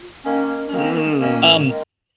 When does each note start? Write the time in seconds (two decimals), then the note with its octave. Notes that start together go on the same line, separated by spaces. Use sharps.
0.26 D#3 A#3 C#4
0.74 D#3 A#3 C#4
1.21 D#3 A#3 C#4
1.68 D#3 G#3